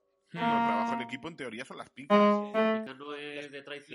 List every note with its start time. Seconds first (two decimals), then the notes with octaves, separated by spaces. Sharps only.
0.38 A#3
2.10 G#3
2.54 A3